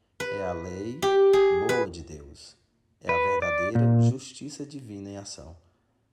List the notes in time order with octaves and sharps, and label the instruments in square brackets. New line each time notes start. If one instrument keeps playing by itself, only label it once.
[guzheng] B4
G4
G#4
B4
[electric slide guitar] B4
D5
A#2